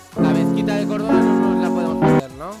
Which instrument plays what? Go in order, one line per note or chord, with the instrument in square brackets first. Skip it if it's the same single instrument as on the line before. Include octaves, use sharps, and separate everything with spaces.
[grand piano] C#3 F3 A3
F#3 A#3 C#4
D#3 G3 B3